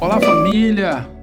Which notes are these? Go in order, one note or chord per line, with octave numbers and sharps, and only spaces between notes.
D5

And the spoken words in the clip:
Olá, família!